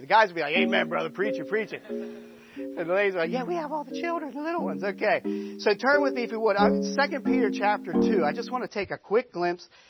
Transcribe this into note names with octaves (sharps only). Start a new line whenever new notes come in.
A#3 D#4 G4 C#5
C#4 G4 C5
A#3 F4 G#4 C#5
C#4 G4 C5
F3 A#3 F4
C4 D#4 A#4 C#5
G3 C#4 F4 A#4
G#3 D#4 G4
C#4 G4 C#5
G3 C#4 G#4 C#5
G#3 C4 F4 A#4
G3 A#3 C#4 F4 A#4